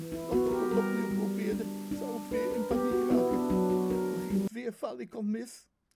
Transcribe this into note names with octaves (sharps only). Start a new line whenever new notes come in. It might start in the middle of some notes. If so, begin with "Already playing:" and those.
Already playing: E3
E4
B3 F#4
A#4
G4
G3 A#4
G3
D4
D4
D4 B4
A#4
B3 G4
F#4
B3 E4
D4
F#3 D4
F#4
D4 A#4
G3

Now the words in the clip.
Als ik het opnieuw probeerde, zou ik weer in paniek raken. Dacht ik het weer kan mis.